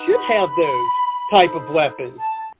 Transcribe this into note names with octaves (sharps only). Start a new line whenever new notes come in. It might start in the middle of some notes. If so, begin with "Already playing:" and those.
Already playing: D#4 F#4 B4
A5
B5
D#4 A4 C5
A5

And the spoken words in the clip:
should have those type of weapons